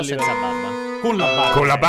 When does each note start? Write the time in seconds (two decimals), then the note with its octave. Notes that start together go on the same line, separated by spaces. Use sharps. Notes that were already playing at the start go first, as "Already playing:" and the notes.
0.19 B3 A#4 C6
1.20 C3 E5
1.43 B4 F#5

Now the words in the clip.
o senza barba? Con la barba. Con la sempre.